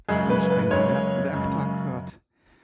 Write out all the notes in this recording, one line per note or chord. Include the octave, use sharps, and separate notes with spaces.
F#2 C#3 G#3 G#4
B4
B4
F#2 C#3 G#3 C#5
F#2 C#3 G#3